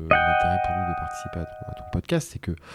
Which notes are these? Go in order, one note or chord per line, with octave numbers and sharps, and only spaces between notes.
D#5 F#5 G5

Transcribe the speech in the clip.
l'intérêt pour nous de participer à ton, podcast, c'est que